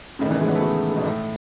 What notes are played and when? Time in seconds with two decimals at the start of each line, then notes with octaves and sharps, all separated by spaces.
0.19 A2 C#3
0.25 D#3
0.30 C#3 E3
0.40 E3 G#3
0.48 B3
0.55 A3
0.62 E3 G#3
0.96 B2
1.05 A2